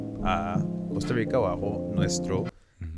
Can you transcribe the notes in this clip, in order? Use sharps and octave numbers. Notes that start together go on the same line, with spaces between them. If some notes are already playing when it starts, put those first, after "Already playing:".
Already playing: A1 G#2
G#3
F3
D3
F2
F2
F3
B2